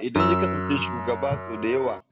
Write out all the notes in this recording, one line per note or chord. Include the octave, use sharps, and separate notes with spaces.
F#2 E6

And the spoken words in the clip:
idan ya kasance shugaba so da yawa